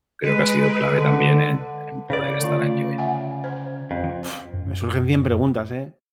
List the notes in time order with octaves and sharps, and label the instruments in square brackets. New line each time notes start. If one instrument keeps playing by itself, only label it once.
[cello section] G#3 B4
[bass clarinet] D3
[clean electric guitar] C#3 D5
[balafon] D3 A3 F4
E5 F#5 G#5
C5
[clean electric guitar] F2
[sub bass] F#2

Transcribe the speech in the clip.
creo que ha sido clave también en, poder estar aquí hoy. Me surgen 100 preguntas, ¿eh?